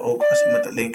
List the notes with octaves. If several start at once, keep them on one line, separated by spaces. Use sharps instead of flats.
D5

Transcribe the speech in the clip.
ook. Als iemand een link